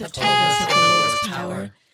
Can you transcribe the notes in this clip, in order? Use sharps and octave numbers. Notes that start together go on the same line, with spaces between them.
G#4
D5